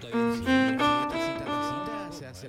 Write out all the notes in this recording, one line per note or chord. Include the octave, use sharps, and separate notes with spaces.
A#3
C4
D4
E4
D4